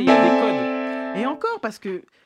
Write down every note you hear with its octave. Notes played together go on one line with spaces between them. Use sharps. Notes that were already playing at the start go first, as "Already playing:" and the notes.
C4 A4 D5 E5 G#5 A5